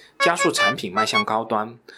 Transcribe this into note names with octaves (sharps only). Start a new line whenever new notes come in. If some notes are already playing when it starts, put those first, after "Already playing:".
C#5
C#5
D5
E5
C#6